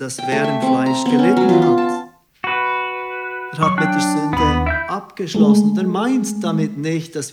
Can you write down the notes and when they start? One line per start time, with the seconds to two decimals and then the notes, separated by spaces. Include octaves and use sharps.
0.18 G5
0.32 A3
0.44 E5
0.62 C4
0.86 A#5
1.06 B3
1.19 C#4
1.37 F#3
1.49 F4
1.62 F4
1.78 A5
2.44 F#4 B4
3.63 F#3 C#6
3.78 D4 G5 F#6
4.33 D#2 E3 B3 D4 B5
4.66 E4 E5 G6
5.34 G#3 A3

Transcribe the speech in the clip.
dass wer im Fleisch gelitten hat, er hat mit der Sünde abgeschlossen. Und er meint damit nicht, dass